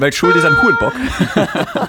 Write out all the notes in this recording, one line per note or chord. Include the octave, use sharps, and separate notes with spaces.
A#4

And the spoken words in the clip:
weil Schuld ist ein Hurenbock.